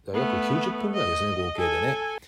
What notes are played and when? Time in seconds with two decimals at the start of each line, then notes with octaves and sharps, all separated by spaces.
0.14 A3 B3
0.95 D#5
1.56 A4 G#5